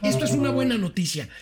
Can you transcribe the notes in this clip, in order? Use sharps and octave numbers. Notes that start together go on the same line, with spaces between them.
G#3
C3
B2
C3
A#2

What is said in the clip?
Esto es una buena noticia.